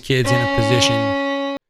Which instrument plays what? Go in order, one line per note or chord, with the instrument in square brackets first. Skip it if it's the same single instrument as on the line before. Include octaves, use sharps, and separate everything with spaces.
[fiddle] C#4